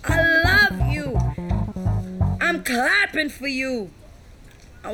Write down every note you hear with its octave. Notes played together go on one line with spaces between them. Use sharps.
F#1 F#2 C#3 D4
F#1 F#2 C#3 C#4
B3
A3
F#3
B1 B2
D3
F3
D3
B1 B2 F3
D3
F3
G#1 G#2 F#3
F3
G#3
F#3
G#1 G#2
F#1 F#2 D3